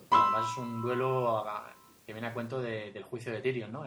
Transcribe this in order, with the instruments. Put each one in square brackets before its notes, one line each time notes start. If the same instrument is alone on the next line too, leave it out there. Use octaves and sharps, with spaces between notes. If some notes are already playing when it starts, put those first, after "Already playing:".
[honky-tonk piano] B5 C6 E6